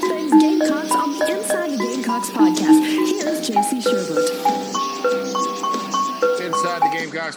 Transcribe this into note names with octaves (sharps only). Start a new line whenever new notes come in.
F#4
D#4
D#5
B5
D#5
D#5
F#4
B5
D#4
D#4
F#4
D#5
G#5
B4
B4
G#5
C#6
B4
C#6
C#6
C#6
B4
C#6
G#5